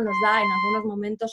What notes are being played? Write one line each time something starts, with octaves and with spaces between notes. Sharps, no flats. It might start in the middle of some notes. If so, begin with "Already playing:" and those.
C6
C6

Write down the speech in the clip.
nos da en algunos momentos,